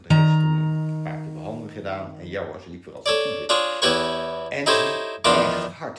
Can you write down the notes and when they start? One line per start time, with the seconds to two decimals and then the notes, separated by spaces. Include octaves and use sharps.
0.10 D#3 A#5
3.06 A4 C#5 D5
3.49 D4 F4 G#4 C#5
3.82 E2 E4 G4 B4 C#5 C#6
4.66 D#4 E4 G4 A4 C5 C#5
5.25 E2 D#3 F3 D4 F4 D6